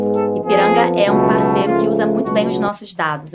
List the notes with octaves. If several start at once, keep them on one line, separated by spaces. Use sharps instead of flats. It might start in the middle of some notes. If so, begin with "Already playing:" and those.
Already playing: G#2 G#3 B3
A4
F2 F3 B3 G#4
C#2 B2 F#3 A3
C#2 C#3 F3 A3 F4
C#2 B2 F#3 F#4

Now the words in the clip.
Ipiranga é um parceiro que usa muito bem os nossos dados.